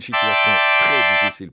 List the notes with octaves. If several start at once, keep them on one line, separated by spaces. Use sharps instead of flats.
D5 E5 G5 A5 C6 D6